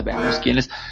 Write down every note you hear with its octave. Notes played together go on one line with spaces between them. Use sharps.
E2 A#2 D#3 A3 A#3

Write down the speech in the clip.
veamos quién es.